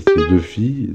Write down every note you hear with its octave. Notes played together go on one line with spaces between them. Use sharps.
G4
G#4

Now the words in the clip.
ses deux filles